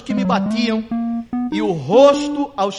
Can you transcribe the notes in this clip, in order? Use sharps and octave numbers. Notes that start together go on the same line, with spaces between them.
G#3
G3
F#3
G3
G#3
A3
A#3
B3
D#4
C#4
D4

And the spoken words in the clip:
que me batiam e o rosto aos